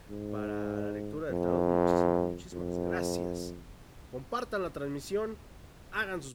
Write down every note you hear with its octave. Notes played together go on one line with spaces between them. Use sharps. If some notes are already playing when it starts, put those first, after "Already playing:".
G#2
F2
F2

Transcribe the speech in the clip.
para la lectura del tarot. Muchísimas, muchísimas gracias. Compartan la transmisión, hagan sus